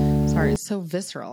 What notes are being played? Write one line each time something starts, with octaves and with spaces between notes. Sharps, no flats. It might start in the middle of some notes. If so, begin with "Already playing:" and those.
Already playing: D2 D3
G#3